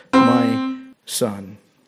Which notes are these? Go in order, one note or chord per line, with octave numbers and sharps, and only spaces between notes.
C4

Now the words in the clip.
my son.